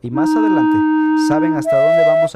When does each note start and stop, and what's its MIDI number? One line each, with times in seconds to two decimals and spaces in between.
0.14 1.64 63
1.66 2.24 76